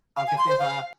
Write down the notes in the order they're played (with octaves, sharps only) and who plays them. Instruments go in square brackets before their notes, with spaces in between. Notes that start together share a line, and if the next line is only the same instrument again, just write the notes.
[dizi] F5
G#5
C6
C5
F5